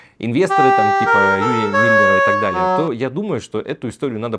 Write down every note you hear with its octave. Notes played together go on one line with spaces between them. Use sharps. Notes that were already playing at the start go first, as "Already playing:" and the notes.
G4
A#4
A4
C#5
F#3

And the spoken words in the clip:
инвесторы, там, типа Юрия Миллера и так далее, то я думаю, что эту историю надо